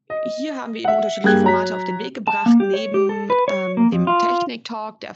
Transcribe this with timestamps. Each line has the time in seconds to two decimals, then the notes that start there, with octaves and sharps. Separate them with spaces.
0.10 D#5
0.85 E5 F#5
1.24 G2 A#3 G#4 G5 F#6 G#6
1.44 F#3 A#5 B6
2.28 A5
2.46 A#3
2.60 G4
2.74 C#5
2.94 G4
3.09 A4
3.30 B4
3.48 C#5
3.77 A#3
3.92 F2
4.07 F4